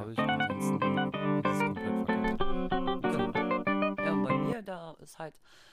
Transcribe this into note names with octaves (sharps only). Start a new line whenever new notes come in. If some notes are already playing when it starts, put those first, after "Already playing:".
D3 A3 C4 D#5
F#5
F#5
D3 G3 C4 C5
D3 G3 C4 C5
F#5
D3 G3 D4 D#5
D3 G3 D4 C5
A#4
F#3 A3 C4 A4
F#3 A3 C4 A4
A4
F#3 C4 G4
F#3 C4 F#4
G4
F#3 A#3 D4 F#4
G4
F#3 A#3 D4 A4
C5
G3 D4 D5
D#5
G3 D4 D5
D3 G3 C4 C5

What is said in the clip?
habe ich, ansonsten ist es komplett verkackt. Upsa. genau. Ja, und bei mir, da ist halt